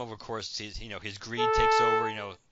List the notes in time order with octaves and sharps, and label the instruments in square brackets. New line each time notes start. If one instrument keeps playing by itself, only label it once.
[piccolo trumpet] A4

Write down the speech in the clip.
Of course, his you know his greed takes over. You know,